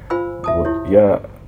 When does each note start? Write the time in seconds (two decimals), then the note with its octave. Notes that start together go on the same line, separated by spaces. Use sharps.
0.10 F4 C5 F5 G#5 B5 E6
0.44 E5 A5 D#6
0.65 E4 G4 C#5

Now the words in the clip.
вот, я